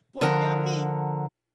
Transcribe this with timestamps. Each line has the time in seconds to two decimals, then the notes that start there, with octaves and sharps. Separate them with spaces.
0.21 D3 F3 A#4 F#5 A#5